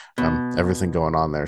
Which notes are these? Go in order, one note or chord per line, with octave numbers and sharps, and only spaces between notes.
B2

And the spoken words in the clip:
um, everything going on there.